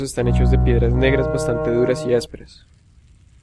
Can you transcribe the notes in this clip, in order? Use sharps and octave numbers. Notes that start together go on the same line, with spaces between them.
B1
D#3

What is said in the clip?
están hechos de piedras negras bastante duras y ásperas.